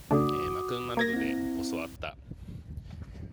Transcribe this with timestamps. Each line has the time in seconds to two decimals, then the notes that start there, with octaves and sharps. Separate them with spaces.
0.11 C#3 A3 D4 F#4 D6 D#6
0.97 A#3 G#6 A#6
1.13 C4 E4